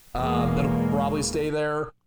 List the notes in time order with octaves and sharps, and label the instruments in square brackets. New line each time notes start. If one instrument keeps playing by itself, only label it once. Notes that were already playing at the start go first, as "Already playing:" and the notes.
[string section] E2 B2 G#3 A#3